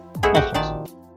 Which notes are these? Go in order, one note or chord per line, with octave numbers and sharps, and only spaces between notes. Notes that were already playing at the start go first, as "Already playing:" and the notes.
G#3 A3 B3 E4 G#4
F#4 G4
A#2 D#3 D5 A5